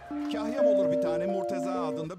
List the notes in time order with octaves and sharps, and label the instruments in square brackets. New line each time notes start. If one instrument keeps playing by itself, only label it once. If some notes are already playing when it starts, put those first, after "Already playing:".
Already playing: [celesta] F5
[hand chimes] D4
D#5
[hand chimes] C4 [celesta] D5
[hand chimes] A#4
F4
F5
C4
A#4